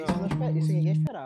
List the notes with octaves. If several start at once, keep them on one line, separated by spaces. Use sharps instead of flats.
F3
D#3